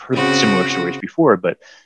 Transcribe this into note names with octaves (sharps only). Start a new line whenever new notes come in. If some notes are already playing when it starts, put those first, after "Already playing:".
C#3 C4 F#4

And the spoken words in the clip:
heard similar stories before but